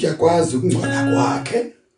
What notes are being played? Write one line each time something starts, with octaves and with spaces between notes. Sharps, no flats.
G#2
A#2
A#2 C#4
C3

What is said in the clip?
uyakwazi ukungcola kwakhe